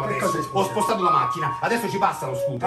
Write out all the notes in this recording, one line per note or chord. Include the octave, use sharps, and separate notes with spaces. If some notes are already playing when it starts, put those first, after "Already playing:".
Already playing: C#6
A#5
C#6
D#6
C#6
A#5
C#5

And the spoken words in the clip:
cosa adesso. Ho spostato? spostato la macchina. Adesso ci passa lo scooter.